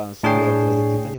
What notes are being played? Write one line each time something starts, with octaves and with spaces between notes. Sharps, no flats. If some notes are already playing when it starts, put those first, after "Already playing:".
A2 D4 G#4 C#5 G5 C7